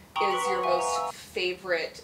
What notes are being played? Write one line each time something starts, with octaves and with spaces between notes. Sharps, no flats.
G5 A#5 C6 C#6 D#6 F#7
B4 C#6 B6 C#7 F#7
F#5
E5 F5 G#5 C#6
A#5
E6